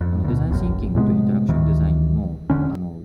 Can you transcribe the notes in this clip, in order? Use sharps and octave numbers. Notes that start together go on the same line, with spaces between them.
F2
D2 B2
D#1 A1 F#2
A2 C3 G#3 B3
D2 D#3 E3
E1 C2 D3 C#4